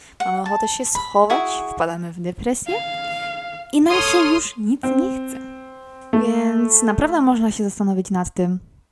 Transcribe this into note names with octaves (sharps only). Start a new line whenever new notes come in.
F#5
A5
B5
E4 F#4 G#4 G#5
F5
A4 C#5 C6 D#6 F6
C4
A3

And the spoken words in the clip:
Mamy ochotę się schować, wpadamy w depresję i nam się już nic nie chce. Więc naprawdę można się zastanowić nad tym,